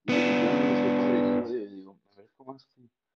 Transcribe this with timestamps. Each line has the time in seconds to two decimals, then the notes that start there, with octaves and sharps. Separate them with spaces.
0.09 B3 D4